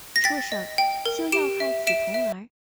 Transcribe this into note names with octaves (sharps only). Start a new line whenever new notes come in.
A#6
G5 A6 B6
D#5
G5
A#4
G4 D7 E7
E5
E5 D7 E7
E5